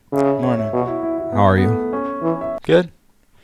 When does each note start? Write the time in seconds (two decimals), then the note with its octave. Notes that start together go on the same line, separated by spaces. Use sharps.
0.13 C#3 E5
0.43 C#5
0.58 E5
0.73 B2 C#5
0.82 F#4
0.87 E4
1.03 E4
1.18 E4
1.32 B3
1.58 B3
1.63 A3
1.93 C#4
2.23 E3
2.41 E5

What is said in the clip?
Morning. How are you? Good.